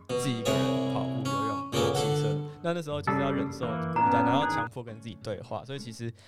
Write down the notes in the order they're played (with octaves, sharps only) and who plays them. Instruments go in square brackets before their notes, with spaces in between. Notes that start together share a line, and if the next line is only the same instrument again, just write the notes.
[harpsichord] B2
C2 E4 G#4 C#5
C#4
A#2 C#3 A#3 B3 A4
D3 A4 F#5
[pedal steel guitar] C#3 G3 A4
E3 A#3
[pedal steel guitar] B3 C#4 D4 [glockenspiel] A#5
[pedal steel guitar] D#3 G#4 F#6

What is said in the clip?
自己一个人跑步、游泳、骑车，那那时候就是要忍受孤单，然后强迫跟自己对话，所以其实